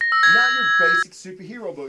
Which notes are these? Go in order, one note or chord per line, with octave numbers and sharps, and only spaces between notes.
A#6
E6
G#6